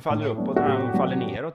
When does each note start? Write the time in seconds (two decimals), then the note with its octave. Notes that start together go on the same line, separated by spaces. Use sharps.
0.10 A2
0.38 F#3 B3 D4
0.56 F#4
0.66 A2 G4
0.94 F#3 B3 D4